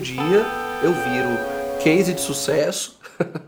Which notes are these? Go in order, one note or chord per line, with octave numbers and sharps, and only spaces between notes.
B3 A4 G5
C#3